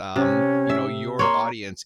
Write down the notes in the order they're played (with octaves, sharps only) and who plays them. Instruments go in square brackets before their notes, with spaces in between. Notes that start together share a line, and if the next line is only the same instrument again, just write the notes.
[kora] C3 [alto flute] C#4
[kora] E5
[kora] A#3 C#5 [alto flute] C6